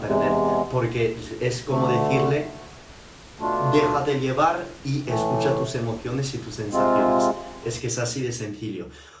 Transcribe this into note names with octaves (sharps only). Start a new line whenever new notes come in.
E2 C3 G#3
D2 D3 A3
B2 A3 D4 F4
A2 E3 A3
C3 G#3 C4 F4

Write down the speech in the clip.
perder. Porque es como decirle, déjate llevar y escucha tus emociones y tus sensaciones. Es que es así de sencillo.